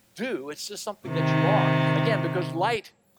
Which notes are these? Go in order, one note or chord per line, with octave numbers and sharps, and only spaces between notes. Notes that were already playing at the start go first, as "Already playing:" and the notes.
C3 D#3